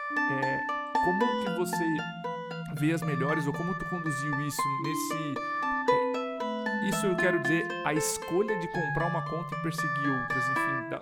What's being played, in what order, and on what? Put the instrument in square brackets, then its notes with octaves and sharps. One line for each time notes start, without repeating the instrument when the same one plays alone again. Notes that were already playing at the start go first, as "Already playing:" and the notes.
Already playing: [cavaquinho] D5
[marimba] D4
[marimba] C4 [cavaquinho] A5
[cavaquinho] A5
D5
[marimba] C4 [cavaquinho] A5
[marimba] A3 [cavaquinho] B4
[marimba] F3 [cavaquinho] F5
[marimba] E3 [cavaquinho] A5
[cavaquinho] F5
B4
[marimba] E3 [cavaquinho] F5
[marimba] D3
[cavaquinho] F5
[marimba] E3
[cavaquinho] D5
[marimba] E3
[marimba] E3 [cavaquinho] A5
[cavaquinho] D5
D5
D5
A5
C6
[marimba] E4
[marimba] D4 [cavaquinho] C6
[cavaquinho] D5
D5
[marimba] C4 [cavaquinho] A5
[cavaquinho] B4
[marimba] C4
[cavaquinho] E5
[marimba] A3 [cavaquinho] B4
[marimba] G#3 [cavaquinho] A5
[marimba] E3
[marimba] F3 [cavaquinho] E5
[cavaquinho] F4
F4
C5
A4
C5
A4
[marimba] D3 [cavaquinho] G#5
[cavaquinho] D5
C6
[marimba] E3 [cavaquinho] D5
[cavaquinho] D5
G#5
D5
E4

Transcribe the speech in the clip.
é, como que você vê as melhores ou como tu conduziu isso nesse é, isso eu quero dizer a escolha de comprar uma conta e perseguir outras, enfim, dá,